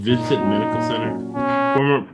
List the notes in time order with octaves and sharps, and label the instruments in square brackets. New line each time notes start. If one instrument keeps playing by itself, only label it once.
[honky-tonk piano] A#2 [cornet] D#4
[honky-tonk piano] F#3 C#4
A#2
F#3 C#4
[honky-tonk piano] B2 [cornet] C#4